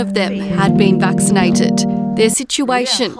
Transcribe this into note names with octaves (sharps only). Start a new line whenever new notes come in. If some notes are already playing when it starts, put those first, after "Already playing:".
Already playing: G3
F3
D#3
A#3
G3
A#3
G3
G3
A#3
A#3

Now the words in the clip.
of them had been vaccinated. Their situation